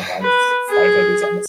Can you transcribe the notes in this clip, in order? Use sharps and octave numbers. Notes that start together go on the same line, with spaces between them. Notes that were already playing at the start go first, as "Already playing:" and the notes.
B4
G#4